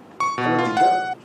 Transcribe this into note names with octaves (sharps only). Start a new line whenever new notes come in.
C#6
B2
F4
F#5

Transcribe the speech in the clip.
Kalau tidak